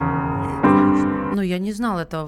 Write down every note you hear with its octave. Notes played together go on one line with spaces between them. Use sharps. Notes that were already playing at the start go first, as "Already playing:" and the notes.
Already playing: E1 D#2 C#3
G2 D3 G3 C4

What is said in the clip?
Нет, конечно. Ну, я не знала этого.